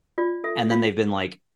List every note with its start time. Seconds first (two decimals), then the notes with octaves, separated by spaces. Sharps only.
0.18 F4 D5
0.44 A4 E5
0.70 F4 F5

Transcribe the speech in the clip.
and then they've been like